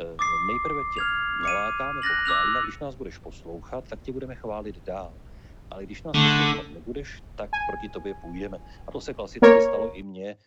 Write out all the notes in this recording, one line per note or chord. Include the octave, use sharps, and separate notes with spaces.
D6 D#6 A6 C7
F6 G#6 F7
D6 C#7 D#7
F#6 A6 A#6 F#7
D6 E6 F#6 F7
D3 A3
G#5
A#3 A#4 C#5